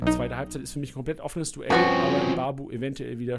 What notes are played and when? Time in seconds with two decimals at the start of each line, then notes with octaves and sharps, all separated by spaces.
0.02 B1 D#4
1.70 G2 B2 F3 C4 C#4 F#4 C#6